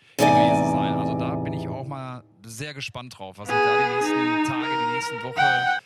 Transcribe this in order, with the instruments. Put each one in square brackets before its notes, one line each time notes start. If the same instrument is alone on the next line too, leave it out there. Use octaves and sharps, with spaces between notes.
[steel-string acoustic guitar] E2 A2 C3 D#4 D5 G#5
[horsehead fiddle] B3 G#4
D#4
A#4
F#5 G5